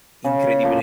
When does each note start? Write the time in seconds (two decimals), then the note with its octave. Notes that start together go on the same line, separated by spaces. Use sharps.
0.24 C#3
0.63 F3 A#3